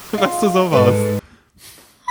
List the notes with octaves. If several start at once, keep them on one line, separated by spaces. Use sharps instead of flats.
G#3 F4
G#2 A4 B4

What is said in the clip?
Weißt du, sowas.